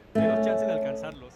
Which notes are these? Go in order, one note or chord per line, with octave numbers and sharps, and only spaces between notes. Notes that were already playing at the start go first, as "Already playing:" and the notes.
A3 C#4